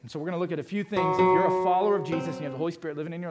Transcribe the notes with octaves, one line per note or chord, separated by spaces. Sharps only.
F#3
F#3
C4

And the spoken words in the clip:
And so we're going to look at a few things. If you're a follower of Jesus and you have the Holy Spirit living in your